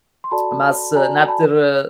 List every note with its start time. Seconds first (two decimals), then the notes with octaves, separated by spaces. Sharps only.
0.24 C6
0.31 F#4 A4 D5 A5 B5
0.96 F#4 A4 D5 G#5 A#5
1.28 A5 B5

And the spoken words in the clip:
mes net ir